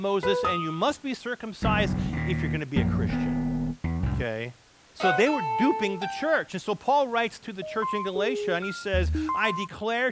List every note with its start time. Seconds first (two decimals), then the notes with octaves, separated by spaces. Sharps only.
0.23 B4
0.45 D#6
1.62 F#1 B1 E2 G2
2.13 D#2 A#2
2.76 A#1 F#2 F3 A#3
3.08 D#1 B3
3.84 E2
4.03 C2 F#2 A2
5.00 D#4 B4 C5 F#5
5.26 A4
6.02 G5
7.62 D#5
7.82 C6
8.16 G#4
8.62 F6
8.94 D#2
9.15 D#4
9.29 C6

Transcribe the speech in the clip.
Moses and you must be circumcised if you're going to be a Christian. Okay? So they were duping the church. And so Paul writes to the church in Galatia and he says, I declare